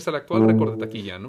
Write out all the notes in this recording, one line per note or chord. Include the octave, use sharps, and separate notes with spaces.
A2